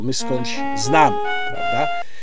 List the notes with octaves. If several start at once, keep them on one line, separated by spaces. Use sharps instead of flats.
A#3
C#4
G#4
F#5
F5